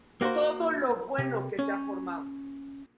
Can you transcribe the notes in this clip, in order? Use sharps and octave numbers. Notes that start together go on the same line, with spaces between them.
A#3 F#4 G4 A#4 C5
C3
C#4